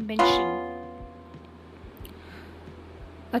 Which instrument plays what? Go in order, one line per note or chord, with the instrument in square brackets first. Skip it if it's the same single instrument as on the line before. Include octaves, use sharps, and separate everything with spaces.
[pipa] B3 C#4 F4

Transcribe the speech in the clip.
mention a